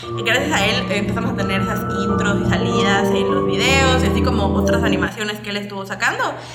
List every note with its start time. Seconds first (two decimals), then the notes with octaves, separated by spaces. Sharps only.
0.03 A#2 D6
0.15 C#6
0.20 A#3
0.26 B5
0.37 B1 C#6
0.55 B1
0.61 C#6
0.71 B1 D6
0.89 A#2
1.06 B1
1.23 A#3
1.40 B1 E6
1.50 F#6
1.58 B1 E6
1.69 F#6
1.75 A#3 E6
1.86 F#6
1.92 A#3 E6
2.09 B1 D6
2.26 A#2
2.44 B1
2.61 A#3
2.72 D6
2.78 G3 C#6
2.95 G3 A#5
3.12 B3 B5
3.29 D3 C#6
3.46 B3
3.64 E2
3.81 E2
3.98 G3
4.06 C#6
4.15 D3 B5
4.32 B3
4.38 B5
4.49 G3
4.61 D5
4.66 E2
4.84 D3 C#5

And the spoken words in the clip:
Gracias a él eh, empezamos a tener esas intros y salidas en los videos, y así como otras animaciones que él estuvo sacando.